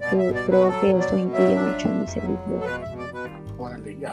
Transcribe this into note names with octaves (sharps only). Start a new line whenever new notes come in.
B2 D5
E5
B2
D5
F#3
B4
F#4
F#3 A4
B2
D5
B2
F#3 E5
D4
B2
B2
F#3
B2
A4
B2 B4
E5
B2
D5
B2 B4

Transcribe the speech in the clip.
que creo que eso influye mucho en mis servicios. Órale, a